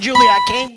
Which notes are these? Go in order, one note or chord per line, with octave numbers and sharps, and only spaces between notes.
B5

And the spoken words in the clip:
Julie I can't